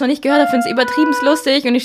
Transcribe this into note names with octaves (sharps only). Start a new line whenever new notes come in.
F5
B4